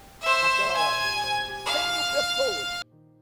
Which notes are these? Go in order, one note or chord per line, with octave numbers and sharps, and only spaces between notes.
C5 E5
G#5 G#6
F5